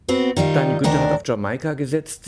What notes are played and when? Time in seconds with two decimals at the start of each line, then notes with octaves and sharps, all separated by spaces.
0.08 B3 C4 F#4
0.36 D#3 G3 D#4 F4
0.84 D2 D#3 D4 A#4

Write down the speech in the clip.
Daniel Günther hat auf Jamaika gesetzt.